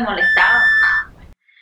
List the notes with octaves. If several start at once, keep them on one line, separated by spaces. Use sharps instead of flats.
A6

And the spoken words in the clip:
molestaba, nada, pues.